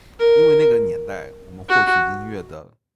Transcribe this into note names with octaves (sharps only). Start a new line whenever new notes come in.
A#4
F#4